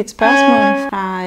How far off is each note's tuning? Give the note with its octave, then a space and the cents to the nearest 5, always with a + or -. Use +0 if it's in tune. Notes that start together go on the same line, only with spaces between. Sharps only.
C#4 -5 G#5 +0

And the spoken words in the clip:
et spørgsmål fra